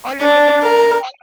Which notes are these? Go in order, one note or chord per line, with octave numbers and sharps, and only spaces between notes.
D4
A#4